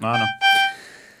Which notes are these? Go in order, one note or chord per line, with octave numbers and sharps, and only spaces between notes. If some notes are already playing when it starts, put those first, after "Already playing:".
G5
G5